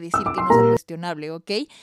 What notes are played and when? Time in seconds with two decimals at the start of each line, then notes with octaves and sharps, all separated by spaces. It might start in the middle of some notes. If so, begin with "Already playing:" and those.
0.14 E6
0.26 D6
0.38 C6
0.50 A#2 G3 A#3 A#4 A#5